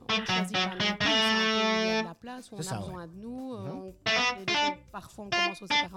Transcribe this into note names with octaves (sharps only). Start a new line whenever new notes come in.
A3
F#3
F#3
G#3
G#3
A3
A3
B3
F4
D4
F4
D4